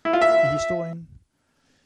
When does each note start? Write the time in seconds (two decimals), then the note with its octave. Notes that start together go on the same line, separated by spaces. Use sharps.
0.05 E4
0.13 F4
0.21 E5